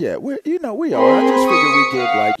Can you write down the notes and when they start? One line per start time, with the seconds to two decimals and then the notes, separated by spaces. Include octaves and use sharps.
0.94 C4 G#4 A#4 B5 C6
1.46 C#6 D#6 B6 C#7
1.93 F5 F#5